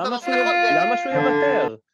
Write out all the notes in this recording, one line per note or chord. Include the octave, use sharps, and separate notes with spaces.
F4
D3